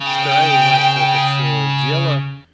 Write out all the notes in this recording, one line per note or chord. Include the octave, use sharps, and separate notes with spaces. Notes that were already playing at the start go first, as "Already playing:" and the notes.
Already playing: C#3
G5